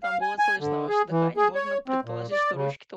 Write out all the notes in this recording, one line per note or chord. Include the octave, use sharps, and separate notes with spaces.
F5
G#5
G#5
D3
G#4
E3
G#4
C#5
C4
A#2
D5
C#3